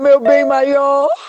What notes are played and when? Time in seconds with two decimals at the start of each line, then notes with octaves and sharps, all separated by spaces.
0.25 E5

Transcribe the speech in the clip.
meu bem maior,